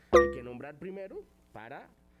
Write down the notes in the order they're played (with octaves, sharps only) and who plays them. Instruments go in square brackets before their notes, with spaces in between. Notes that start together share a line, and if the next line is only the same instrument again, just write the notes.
[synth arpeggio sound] C#2 F4 B4 D6 A#6